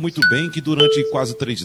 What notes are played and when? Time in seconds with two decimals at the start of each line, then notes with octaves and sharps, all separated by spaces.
0.22 F#6
0.80 A4